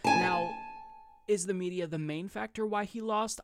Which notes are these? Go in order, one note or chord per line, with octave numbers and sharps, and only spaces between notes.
G#5 A5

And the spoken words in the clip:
Now, Is the media the main factor why he lost?